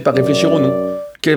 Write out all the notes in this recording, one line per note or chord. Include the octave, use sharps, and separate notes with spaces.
F#2 D5